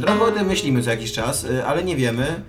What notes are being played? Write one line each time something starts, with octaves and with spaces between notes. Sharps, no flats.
G#3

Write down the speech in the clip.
Trochę o tym myślimy co jakiś czas, e, ale nie wiemy.